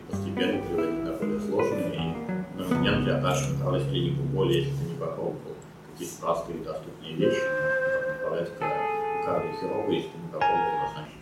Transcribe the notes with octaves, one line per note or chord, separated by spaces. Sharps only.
G2
B3
G4
E4
G#3
B4
D4
E2
A#3
F#3
C#2 B3
C5
G#4 A4
A#4 G#5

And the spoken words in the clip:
постепенно переводить на более сложные. И, ну, мне, например, дальше направлять клинику боли, если ты не попробовал какие-то простые доступные вещи, ну, как направлять к кардиохирургу, если ты не попробовал назначить